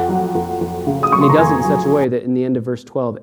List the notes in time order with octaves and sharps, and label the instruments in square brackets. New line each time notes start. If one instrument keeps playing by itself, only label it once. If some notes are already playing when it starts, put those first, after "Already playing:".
Already playing: [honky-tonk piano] F2 F#5
F#3
F2
F2
C#3
D#6
F#3 C#6
C6
A#5
F2 G#5
F#3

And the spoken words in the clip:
And he does it in such a way that in the end of verse 12,